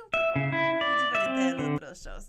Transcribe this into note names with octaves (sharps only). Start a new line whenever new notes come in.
E5
C#3
E4
D5
E5
C4
D3